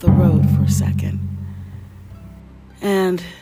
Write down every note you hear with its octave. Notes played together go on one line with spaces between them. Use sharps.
F#2 C#3 G3 G#3